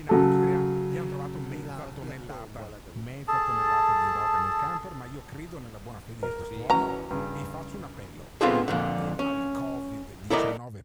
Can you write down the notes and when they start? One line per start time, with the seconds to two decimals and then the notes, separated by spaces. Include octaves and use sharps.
0.09 C#3 F#3 A4
3.28 G#4 A4 A5
6.23 A#4
6.70 E3 C#4 F#4 A#5
7.11 G2 C#3
8.41 B3 C4 D4 F4 G#4 A4
8.68 F2 A#2 D3
9.19 C#4
10.30 E4 A4 A#4 D5 D#5